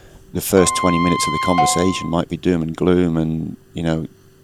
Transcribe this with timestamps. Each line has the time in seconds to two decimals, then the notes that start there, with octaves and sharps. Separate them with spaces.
0.57 B3 F#4 D#5 C6
1.58 E3 C5 F#5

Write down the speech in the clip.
the first 20 minutes of the conversation might be doom and gloom and, you know,